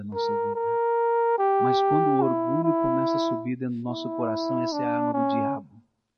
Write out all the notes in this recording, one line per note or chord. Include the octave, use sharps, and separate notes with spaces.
A#4
A#4
G4
E4
E4
E4
D4
C#4